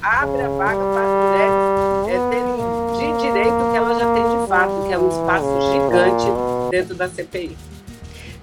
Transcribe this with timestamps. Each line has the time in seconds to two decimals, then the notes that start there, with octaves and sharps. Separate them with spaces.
0.21 C#3
0.68 G3
2.10 B3
2.58 A#3
4.00 A#3
4.47 G3
4.95 E3
5.42 C#3
5.89 A#2
6.36 B2